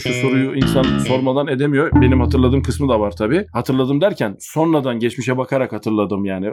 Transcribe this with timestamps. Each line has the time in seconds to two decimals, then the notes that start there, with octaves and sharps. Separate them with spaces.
0.05 B2
0.61 A1
0.87 C#2
1.05 A2
1.92 E1 D4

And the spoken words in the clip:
şu soruyu insan sormadan edemiyor. Benim hatırladığım kısmı da var tabii. Hatırladım derken sonradan geçmişe bakarak hatırladım yani.